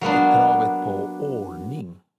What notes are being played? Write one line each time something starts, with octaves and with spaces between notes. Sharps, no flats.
F#3 A#3 B3 D4